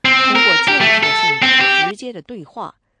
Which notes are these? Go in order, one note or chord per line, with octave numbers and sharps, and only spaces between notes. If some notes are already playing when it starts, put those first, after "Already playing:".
C4
A#4
G4
A3
A4
C4
G4